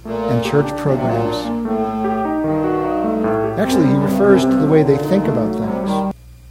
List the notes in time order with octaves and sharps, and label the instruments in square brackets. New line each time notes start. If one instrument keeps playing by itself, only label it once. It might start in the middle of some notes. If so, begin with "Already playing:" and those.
[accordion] A#2 [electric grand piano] A3
[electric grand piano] A#4
G4
D4
[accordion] A#2 [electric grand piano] F#3
[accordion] C3
[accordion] A#2 [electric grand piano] F#3
[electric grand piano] D4
A#3
[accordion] A2 [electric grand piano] A3
[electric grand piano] A3
G4
D#4
[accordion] G2 [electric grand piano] D#3
[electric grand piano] F#4
D#4
A3
A2
G4
[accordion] F#2 [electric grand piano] C4
[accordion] F#2 [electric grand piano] G3
[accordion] F#2
[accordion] G2 [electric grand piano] C3
[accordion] F#2 [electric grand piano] C3
[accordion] G2 [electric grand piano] C4
[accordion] A2 [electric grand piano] F#3
[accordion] A#2 [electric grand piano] D3
[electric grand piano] D#4
A3
F#3
[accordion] D3
[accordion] C3 [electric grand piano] G3
[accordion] D#3 [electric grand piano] G3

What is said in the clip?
and church programs. Actually, he refers to the way they think about things,